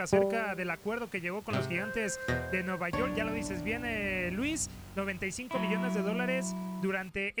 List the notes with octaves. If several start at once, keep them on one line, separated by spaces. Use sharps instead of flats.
G3
G#2 C3
C5
E2 B2 A#6
F#1 B1 F2 A2 D4 C#5
F#3 E4